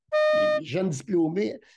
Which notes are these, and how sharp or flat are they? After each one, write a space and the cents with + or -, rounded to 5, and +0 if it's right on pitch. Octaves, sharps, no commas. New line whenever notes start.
D#5 -30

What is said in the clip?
jeune diplômé,